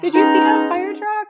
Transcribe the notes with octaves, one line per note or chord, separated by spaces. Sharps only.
G#3 B3 C#4 D#4